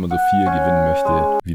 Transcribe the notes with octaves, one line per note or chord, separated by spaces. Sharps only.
F#5
C#4
G#3